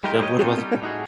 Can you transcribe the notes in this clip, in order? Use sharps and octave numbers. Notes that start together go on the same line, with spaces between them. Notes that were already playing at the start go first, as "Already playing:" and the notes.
G3 G#3 D#4 F4 G4 A#4
G4 A4 C5 C#5 D#5
C4 D#4 F4 F#4 A4
G3
A2 D#4 F#4 G#4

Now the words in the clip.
Ja, Bourdoison.